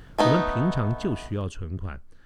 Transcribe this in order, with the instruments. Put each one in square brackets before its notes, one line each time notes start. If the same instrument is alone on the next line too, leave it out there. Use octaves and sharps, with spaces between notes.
[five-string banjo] A3 B3 D#4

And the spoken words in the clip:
我们平常就需要存款